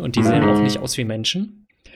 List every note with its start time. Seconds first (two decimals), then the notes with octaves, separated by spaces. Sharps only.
0.17 A2
0.25 G2
0.33 D3
0.41 G#2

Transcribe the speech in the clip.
und die sehen auch nicht aus wie Menschen.